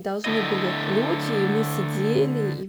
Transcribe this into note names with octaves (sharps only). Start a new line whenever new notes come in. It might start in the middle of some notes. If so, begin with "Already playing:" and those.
D3 A3 E4 D#5